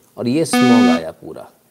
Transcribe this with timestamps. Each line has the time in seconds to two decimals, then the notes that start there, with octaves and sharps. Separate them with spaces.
0.53 B3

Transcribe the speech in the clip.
और ये स्मॉग आया पूरा।